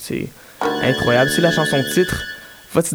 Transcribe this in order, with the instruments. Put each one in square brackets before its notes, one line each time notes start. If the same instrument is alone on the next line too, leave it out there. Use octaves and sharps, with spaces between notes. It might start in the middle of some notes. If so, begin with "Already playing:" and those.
[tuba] D2 [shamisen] D3 D#3 G3 [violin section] F#6 G#6 A6